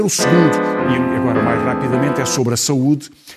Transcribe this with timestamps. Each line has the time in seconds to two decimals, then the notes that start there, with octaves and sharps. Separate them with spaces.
0.19 F3 G#3 B3 D4
0.77 F2 C3 F3
1.35 F2 E3 A3 D4 G#4
1.92 F3 B3 E4